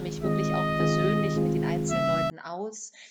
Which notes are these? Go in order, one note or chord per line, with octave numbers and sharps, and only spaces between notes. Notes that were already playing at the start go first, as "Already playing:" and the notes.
Already playing: D#3 G#3 C4 F4 G#4
D#3 G#3 C4 F4 G#4 D#5
D#3 G#3 C4 F4 G#4
D#3 G#3 C4 F4 G#4
C#3 E3 G3 A#3 C#4 E5